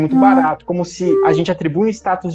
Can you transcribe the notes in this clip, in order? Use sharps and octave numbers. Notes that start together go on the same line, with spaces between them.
C4
G4